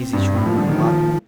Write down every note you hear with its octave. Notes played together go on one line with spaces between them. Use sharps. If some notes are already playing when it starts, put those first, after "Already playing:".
Already playing: C4
G2
A2 C4
F3 A#3
D3 G3
D#3 F3
D#3 F3